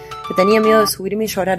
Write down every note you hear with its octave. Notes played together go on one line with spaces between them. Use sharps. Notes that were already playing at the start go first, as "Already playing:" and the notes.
Already playing: A3 D4 F#4 A4
E6
D6
D6
E6
B3 D4 G4 D6